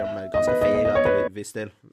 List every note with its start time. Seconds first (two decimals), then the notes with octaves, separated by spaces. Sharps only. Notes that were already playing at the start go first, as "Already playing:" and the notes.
Already playing: E5
0.34 D#5
0.47 B4
0.61 D#5
0.75 D#5
0.85 D#5
0.95 C#5
1.05 B4